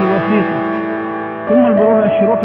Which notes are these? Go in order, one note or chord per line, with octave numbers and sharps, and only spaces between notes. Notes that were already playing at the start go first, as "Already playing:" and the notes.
Already playing: A2 E3 G3 E5
D5
E5
E5